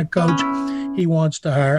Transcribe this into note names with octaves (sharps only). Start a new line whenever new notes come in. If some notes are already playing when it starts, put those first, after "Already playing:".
B3
C#4
E4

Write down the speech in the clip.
of coach he wants to hire.